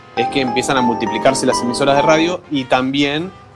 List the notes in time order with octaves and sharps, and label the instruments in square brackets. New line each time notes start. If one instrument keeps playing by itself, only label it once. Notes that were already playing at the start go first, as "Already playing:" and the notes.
[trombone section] F3 A3 C4 D#4 G4 [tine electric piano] G5
[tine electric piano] G#5
A5
A#5
B5
A5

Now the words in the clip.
es que empiezan a multiplicarse las emisoras de radio y también,